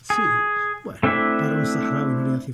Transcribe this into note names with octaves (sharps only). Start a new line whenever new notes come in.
G#4
A3 C4 D4 E4 E5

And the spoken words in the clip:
Sí, bueno, para un saharaui no le hace